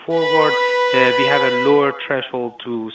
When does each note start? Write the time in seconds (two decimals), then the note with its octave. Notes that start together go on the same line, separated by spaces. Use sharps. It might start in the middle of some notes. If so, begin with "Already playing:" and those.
0.13 B4 B5